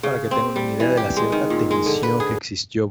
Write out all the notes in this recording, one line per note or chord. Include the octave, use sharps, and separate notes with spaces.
C#3
C4
G3
E3
G4
G#3
D#3
A#2
G#3
D3
B4
G#4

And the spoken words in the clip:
para que tengan una idea de la cierta tensión que existió,